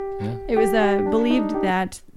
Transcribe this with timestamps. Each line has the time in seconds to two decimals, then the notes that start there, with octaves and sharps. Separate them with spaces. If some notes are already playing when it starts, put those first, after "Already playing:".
Already playing: G4
0.56 G4
0.81 G4
1.06 D4
1.30 D#4
1.54 G4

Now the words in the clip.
Yeah. It was uh, believed that